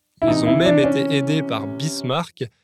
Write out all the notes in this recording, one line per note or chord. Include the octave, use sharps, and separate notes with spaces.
E4
C3 E3 D#4
E4
D4
C#4